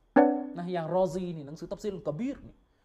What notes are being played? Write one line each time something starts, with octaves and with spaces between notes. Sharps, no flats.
C4 D4 B4 C#5 D5 F#5